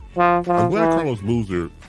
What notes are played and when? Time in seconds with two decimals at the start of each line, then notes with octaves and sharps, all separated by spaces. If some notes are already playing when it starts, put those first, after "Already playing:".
0.18 F3
0.47 F3
0.76 E3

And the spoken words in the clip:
I'm glad Carlos Boozer